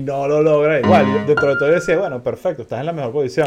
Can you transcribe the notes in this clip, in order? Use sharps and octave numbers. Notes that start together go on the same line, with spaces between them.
G#2
F6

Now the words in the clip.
no lo logra. Igual, yo- dentro de todo yo decía, bueno, perfecto, estás en la mejor posición.